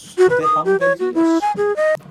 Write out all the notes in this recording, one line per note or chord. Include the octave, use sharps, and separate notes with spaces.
F#4
B4
D#6
G4
C#5
F#4
E4
G#5
G#4
D#5